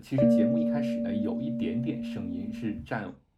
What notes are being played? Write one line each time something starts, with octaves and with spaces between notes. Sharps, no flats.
A#3 D5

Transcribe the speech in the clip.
其实节目一开始呢，有一点点声音是站